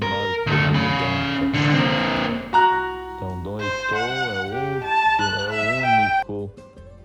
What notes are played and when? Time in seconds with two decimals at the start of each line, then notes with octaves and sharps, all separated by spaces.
0.02 A#4
0.47 D2 A3
0.74 C#4 B5
1.54 C2 D3
1.74 A#3 C4
2.53 F#4 A#5 F#6
3.60 C5
3.96 F#5
4.51 G4
4.84 A5
5.22 F#6
5.50 E5
5.86 G5